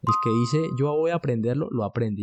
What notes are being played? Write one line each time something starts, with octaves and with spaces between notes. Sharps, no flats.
C6 D#6